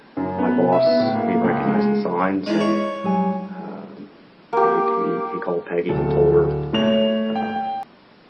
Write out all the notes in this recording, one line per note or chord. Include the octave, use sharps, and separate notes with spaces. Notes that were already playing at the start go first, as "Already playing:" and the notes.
F#2
B3
C3
E5
B3
A2
A#3
C#2
G#3
E2 G#3 D#4
C#5
F#3 G3 G#5
A#3 G4
D1 A4
A3 C#5 F7
G5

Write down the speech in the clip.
my boss he recognized the signs, and um, you know he, he he called Peggy and he told her. Uh,